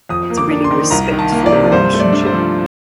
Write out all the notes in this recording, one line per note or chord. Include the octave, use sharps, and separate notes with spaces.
F2 D#6
A#3
D6
D4
C6
D#3
C2 A#5
D#3
A5
A#3
D5
C3
G2 C5
A3
D5
D4
C5
F3